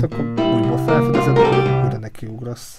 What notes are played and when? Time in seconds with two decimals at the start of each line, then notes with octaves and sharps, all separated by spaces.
0.12 A#2
0.37 G3 E4
0.63 C2
0.88 A#3
1.14 C2 F4
1.36 A#4
1.40 G3
1.45 A4
1.52 G4
1.66 C2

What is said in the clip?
hát akkor újból felfedezed, meg akkor újra nekiugrasz.